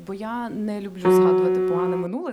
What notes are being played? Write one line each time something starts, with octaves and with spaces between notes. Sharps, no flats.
F#3